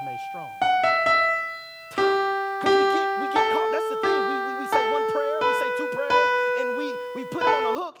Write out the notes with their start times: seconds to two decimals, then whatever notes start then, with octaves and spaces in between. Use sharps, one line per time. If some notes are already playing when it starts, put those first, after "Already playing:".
Already playing: G5
0.62 F#5
0.84 E5
1.06 E5
1.98 G4
2.66 G4
3.36 A4
4.03 G4
4.72 A4
5.41 B4
6.10 B4
7.41 B4
7.47 A4